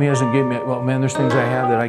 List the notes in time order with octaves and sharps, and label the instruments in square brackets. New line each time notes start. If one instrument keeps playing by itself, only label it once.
[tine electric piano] D5 A#5
[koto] D#4 [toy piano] A#4 C#5
[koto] C#4 C5 [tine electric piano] B6
[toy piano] G5 D#6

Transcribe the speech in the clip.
he hasn't given me? Well, man, there's things I have that I